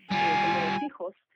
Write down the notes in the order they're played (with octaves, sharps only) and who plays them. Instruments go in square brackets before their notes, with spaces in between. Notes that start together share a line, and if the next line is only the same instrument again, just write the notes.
[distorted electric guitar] G3 F4 [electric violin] G#5